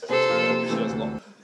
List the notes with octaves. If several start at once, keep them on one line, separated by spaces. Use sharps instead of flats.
C3 A4 C5
F3 A#3 F4
C3
E3 A3 C4
D2